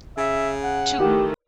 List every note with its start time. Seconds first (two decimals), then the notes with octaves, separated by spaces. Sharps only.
0.18 C#3 E5
0.63 F#5
1.00 D#3 E3 A3 G4